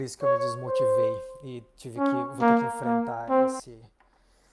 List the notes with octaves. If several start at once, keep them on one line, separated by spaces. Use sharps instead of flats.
C#5
C5
C#4
A#3
A#3
C4